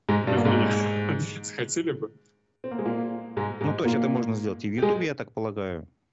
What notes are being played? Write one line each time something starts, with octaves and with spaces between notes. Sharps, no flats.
G#2 G#3
G2 G3
A#3
G#2 G#3
C4
A#3
G#3
A#2 A#3
G#2 G#3
G#2 G#3
A#2 A#3
G4
G#3 G#4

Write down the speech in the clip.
Без меня захотели бы. Ну, то есть, это можно сделать и в Ютубе, я так полагаю.